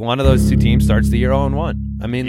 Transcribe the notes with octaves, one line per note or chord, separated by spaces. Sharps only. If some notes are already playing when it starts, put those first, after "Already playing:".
C#2 G#2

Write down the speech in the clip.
one of those two teams starts the year 0 and 1. I mean,